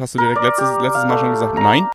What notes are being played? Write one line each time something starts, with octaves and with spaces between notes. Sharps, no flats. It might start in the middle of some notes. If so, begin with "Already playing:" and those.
A#4
D5
G4
F5
A3
A#5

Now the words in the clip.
Hast du direkt letztes letztes Mal schon gesagt, nein?